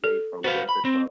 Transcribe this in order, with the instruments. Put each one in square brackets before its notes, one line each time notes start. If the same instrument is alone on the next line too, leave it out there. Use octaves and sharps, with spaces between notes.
[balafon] A4
[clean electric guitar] F#4 B4 F5 [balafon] C5
[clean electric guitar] B5
C4